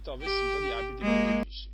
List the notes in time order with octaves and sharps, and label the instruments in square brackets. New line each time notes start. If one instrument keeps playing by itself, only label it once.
[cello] G4
G#3 A#3